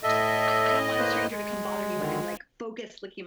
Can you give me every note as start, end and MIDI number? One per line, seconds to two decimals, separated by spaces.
0.03 1.27 45
0.03 0.79 69
0.03 1.27 75
0.03 0.79 76
0.98 1.26 58
0.98 1.26 71
0.98 1.26 72
1.30 2.35 56
1.96 2.20 50
1.96 2.20 51